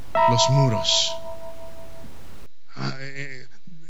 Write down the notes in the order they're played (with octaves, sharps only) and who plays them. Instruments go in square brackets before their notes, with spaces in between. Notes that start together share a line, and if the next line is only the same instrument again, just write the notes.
[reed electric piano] E5 A#5 B5